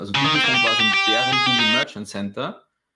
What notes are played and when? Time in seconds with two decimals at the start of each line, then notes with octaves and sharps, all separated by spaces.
0.15 C#3
0.24 D#3
0.35 C4
0.44 A#3
0.54 G4
0.67 G#4
0.80 G4
0.94 G4
1.33 G#4
1.46 G4
1.59 D#4